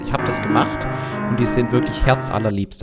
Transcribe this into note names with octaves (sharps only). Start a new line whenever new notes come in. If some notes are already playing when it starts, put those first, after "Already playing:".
Already playing: G2 F3 A#3
G#1
D#3
C3
G#3
D#4
D#3
C3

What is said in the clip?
Ich habe das gemacht und die sind wirklich herzallerliebst.